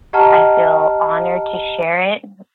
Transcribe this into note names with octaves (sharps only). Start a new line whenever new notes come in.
G4 D#5 F#5 A5 A#5 F6